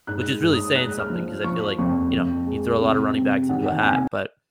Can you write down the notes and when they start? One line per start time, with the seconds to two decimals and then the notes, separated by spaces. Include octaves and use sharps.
0.07 G#2 F#6
0.42 G#2
0.53 D#6
0.76 G#3 F#6
0.99 F6
1.10 F3
1.44 F3 C#6
1.78 F2 C#6
2.12 F2
2.47 G#3
2.81 C3
3.15 C3
3.49 D#3 F#5
3.66 F#5
3.83 C3 G#5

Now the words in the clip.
which is really saying something because I feel like you know you can throw a lot of running backs into a hat, but